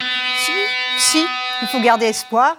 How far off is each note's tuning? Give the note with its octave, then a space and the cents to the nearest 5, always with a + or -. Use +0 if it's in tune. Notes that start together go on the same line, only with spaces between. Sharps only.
B3 +35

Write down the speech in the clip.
Si, si, il faut garder espoir.